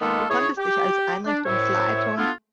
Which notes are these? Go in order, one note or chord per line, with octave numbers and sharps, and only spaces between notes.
D#3 G#3 A#3 B3 F4 A4
E4 G#4 C#5
G4
D4
F#2 A2 C5 C#5 E5
A3 B3 D4 E4 F4